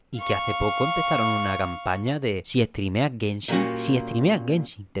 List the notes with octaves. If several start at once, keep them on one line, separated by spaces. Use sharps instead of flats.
F5 C#6
A#2 G3 A#3 C#4 F#4